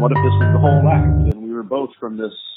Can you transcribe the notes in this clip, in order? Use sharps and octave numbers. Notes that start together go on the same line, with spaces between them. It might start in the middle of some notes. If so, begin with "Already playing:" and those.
Already playing: D3
G2
D#3
D3
D2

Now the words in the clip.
What if this was the whole act? And we were both from this